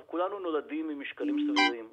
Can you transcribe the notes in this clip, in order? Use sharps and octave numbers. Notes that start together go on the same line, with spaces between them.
D4
G5 B5 C6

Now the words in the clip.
כולנו נולדים עם משקלים סבירים,